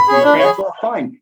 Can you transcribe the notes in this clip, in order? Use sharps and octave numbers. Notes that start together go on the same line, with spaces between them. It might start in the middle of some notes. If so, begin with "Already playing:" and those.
Already playing: B5
G#4 C#5
D4
G#4 C#5